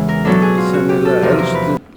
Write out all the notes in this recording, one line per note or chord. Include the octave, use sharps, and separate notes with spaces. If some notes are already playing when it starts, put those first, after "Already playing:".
Already playing: E2 C#3 E3 G#3
A#4
B2 F#3 B3 D4 A4
G#4
F4
F#4
G4
A4
E2 C3 F3 A#4
A#4
B4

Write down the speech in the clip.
sennilega elstu